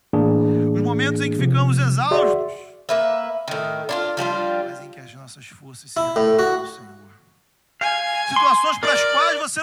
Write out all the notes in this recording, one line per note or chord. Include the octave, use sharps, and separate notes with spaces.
A2 E3 A#3 D4 G#4
C3 F3
F#4 G#4 D5 E5 C6
A#3 B4 E5
A2 D#3
D4 E4 F4
F3 G3 D4 F4
E4
A2
F#4
F5 G#5
C6
A#4 D5